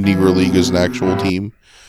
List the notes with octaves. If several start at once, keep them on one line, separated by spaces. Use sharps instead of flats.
E3
C3
B2
G2
A2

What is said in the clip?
Negro League as an actual team